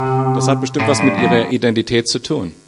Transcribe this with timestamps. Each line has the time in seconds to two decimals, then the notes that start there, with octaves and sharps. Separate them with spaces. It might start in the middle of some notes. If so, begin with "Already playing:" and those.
Already playing: C3
0.80 A2
0.99 G2
1.18 F2